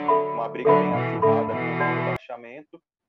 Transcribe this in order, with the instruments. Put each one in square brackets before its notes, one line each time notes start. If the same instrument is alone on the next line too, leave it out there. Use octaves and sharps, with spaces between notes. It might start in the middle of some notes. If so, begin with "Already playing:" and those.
Already playing: [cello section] D3 F#3
[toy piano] A4 E5 B5
[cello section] D3 F#3 [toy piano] A4 E5 B5
[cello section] B2 E3
[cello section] A2 D3 [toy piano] A4 E5 B5
[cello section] B2 E3
[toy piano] F#4 D5 F#5 A5